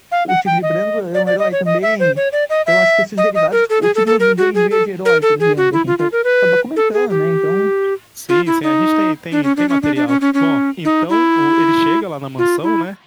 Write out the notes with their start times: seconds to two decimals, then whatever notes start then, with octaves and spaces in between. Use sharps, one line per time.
0.12 F5
0.28 F#5
0.46 G5
0.63 D#5
1.14 D5
1.26 D5
1.39 D#5
1.52 C#5
1.65 D#5
1.83 E5
2.00 C5
2.17 C#5
2.32 D5
2.50 D#5
2.66 E5
3.18 D#5
3.35 D#5
3.52 A#4
3.70 A4
3.82 G#4
3.95 A4
4.07 A4
4.20 A#4
4.38 F#4
4.55 G#4
4.71 A4
5.05 A#4
5.22 A4
5.40 G#4
5.57 F#4
5.73 E4
5.87 F4
5.99 F4
6.12 A#4
6.24 B4
6.76 A4
6.93 G#4
7.10 G4
8.29 F4
8.47 E4
8.63 D#4
9.32 D4
9.43 C#4
9.57 D4
9.69 C#4
9.83 D4
9.96 D4
10.08 C#4
10.21 C#4
10.34 C#4
10.85 D#4
11.09 E4
12.38 F4
12.63 E4